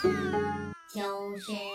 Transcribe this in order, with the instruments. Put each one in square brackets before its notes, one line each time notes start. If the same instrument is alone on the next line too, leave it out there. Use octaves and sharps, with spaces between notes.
[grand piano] F#2 D3 G#3 [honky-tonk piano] F#4
[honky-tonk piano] G#4